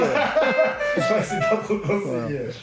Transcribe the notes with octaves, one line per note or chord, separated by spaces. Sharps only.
C5
D5
E5
F#5
E5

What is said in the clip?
ouais. Ouais, c'est pas trop conseillé.